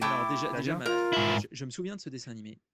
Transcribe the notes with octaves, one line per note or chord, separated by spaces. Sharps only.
A3 E4 G5 D6
F4 A#4
G#2 E4